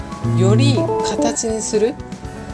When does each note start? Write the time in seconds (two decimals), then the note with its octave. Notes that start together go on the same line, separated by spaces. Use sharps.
0.24 A#2
0.77 E4
0.88 A4
1.18 D4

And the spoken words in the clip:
より形にする？